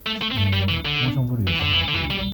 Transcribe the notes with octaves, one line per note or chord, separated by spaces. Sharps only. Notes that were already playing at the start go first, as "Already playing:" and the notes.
A3
A3
C4
A3
G3
E3
D3
E3
D3
E3
D3
E3
G3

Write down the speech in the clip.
えー、モーションブルー横浜という、